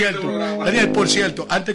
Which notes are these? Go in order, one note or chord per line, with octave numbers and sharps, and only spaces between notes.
G#3
G#1